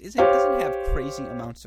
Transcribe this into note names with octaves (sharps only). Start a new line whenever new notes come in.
G4 C5 C#5 F5